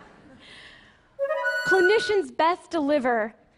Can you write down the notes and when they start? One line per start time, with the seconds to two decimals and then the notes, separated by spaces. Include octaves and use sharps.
1.20 C#5
1.28 D#5
1.35 B5
1.43 F#6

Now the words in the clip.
Clinicians best deliver